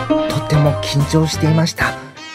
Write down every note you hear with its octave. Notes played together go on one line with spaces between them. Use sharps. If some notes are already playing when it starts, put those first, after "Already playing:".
D#4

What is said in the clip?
とっても緊張していました。